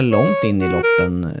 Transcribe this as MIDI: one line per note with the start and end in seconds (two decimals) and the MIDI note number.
0.12 0.47 73
0.60 0.79 66
0.83 1.04 70